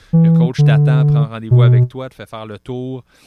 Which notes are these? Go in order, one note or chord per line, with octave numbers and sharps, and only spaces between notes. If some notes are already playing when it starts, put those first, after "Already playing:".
E3
D3
B2